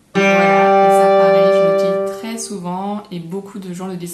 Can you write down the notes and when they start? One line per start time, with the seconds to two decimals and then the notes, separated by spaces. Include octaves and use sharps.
0.15 G3 D5